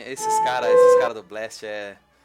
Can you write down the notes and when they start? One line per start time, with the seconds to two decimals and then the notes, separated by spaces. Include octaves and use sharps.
0.19 A4
0.62 B4 C5